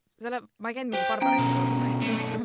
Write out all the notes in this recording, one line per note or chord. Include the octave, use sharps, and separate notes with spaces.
G4 C5
B3 C#4 G5 A#5
B2 D3
B1 A3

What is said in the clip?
selle, ma ei käinud mingi Barbaris ega kusagil Mhm.